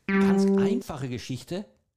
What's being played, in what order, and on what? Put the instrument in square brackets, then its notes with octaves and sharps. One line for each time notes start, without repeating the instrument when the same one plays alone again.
[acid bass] G3